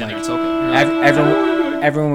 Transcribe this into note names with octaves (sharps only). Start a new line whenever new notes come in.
F3 D4 E4